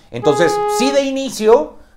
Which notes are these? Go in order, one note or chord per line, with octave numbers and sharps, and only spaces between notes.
G#4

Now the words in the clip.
Entonces, sí de inicio